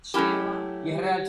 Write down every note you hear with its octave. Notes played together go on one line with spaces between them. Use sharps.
F#3 A3 C#4 E4 G4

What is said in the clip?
lleva. Y es real,